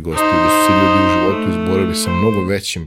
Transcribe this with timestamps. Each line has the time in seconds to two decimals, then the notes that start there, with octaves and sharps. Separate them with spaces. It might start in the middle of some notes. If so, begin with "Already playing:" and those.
0.13 D#4 C5
1.28 A3
2.05 C5